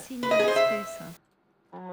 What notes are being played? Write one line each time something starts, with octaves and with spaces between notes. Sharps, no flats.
B4
D#5
G#4
C5
E5